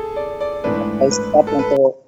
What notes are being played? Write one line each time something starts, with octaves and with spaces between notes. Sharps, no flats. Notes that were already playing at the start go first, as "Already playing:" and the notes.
Already playing: G#4 A4
D5
D5
G#2 E3 A3 D4 B4
B4
A4
B4